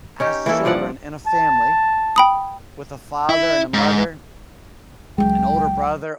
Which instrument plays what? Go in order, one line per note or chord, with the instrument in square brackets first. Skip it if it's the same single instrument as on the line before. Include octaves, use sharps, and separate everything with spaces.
[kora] C#4 D#4 G4
E3 A#3 E4 A4
G2 F3 D5 F#5
[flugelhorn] A5
[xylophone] G5 B5 D#6
[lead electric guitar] E4
G#2
[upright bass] C#2 F#3 [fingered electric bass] G#3 [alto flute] G5